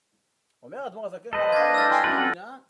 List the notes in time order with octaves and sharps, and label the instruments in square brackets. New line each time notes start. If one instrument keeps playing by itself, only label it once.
[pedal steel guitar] A4 B4 C5 [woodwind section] D#5
[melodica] D4 F5 [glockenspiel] G#6 A#6
[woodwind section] G3 E4 G4 [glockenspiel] E6 F6 A6
[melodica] G5 G#5 C6
[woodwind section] C#4 D4 [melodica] F#4 [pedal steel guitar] B4 F#5
[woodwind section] C4 A4